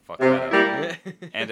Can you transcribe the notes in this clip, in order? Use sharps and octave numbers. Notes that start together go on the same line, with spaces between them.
C3
G3 A#3 E4 G4